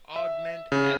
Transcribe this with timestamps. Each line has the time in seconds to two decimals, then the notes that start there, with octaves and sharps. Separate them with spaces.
0.16 E5
0.72 C#3